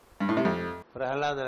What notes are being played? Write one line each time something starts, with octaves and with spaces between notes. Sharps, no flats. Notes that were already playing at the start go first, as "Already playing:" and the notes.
G2
A2
C3
F2